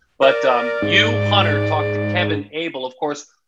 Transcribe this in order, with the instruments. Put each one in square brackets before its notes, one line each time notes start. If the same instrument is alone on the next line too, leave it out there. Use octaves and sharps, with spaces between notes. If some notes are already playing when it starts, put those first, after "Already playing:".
[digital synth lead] A#4 [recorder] D5
[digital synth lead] G#2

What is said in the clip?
But um, you, Hunter, talked to Kevin Abel, of course,